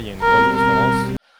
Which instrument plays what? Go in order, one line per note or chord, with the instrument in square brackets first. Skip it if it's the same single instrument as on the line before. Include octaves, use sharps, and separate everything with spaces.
[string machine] B2 G3 C4 [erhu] A#4
[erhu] A#4